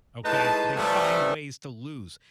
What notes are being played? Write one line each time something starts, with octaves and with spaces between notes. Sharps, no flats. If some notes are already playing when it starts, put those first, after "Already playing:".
A2 G#3 D#4 B4 A5
C3 E3 F3 G3 A3